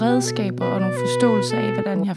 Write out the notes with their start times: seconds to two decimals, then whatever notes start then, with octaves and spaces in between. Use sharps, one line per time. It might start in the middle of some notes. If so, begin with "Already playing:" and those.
Already playing: B2
0.08 G4
0.25 A4
0.61 B4
0.79 D5
0.97 B4
1.50 A4
1.94 E3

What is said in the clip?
redskaber og nogle forståelse af, hvordan jeg